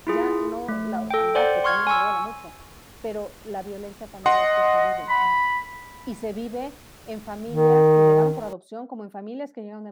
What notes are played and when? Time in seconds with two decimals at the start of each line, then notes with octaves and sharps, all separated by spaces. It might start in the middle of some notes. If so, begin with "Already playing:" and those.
0.07 E4 F4 G#4
0.68 A3
1.10 A4 G5
1.35 C5 D5 F#5 G5
1.64 C6 C#6 F6 G#6
1.87 G#5 C#6 E6
4.26 D#5 F#5 C6
5.09 B5
7.49 D#3